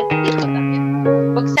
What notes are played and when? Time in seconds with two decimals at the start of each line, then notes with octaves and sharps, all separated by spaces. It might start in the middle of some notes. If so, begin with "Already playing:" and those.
Already playing: G#4 B4
0.11 D#3
0.43 C#3
1.05 A#4 C#5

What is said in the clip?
escrito también porque se